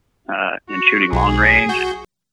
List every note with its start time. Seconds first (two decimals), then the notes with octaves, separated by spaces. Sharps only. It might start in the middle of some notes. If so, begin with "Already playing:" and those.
0.70 F#4
1.13 B1 G#4
1.69 F#4 G6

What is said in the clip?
uh, and shooting long range,